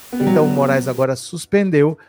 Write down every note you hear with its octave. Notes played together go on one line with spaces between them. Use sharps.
B3
G3
F#3
B3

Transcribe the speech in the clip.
Então o Moraes agora suspendeu.